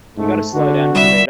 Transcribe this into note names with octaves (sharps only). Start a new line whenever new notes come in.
G#2 A3
D3 F#4
C2 G3 E5